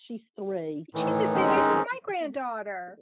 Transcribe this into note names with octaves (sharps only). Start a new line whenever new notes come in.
A2 D#3 E3
D#3 G#3 C4 C#4 D#4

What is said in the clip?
She's three. She's the same and age I, as my granddaughter.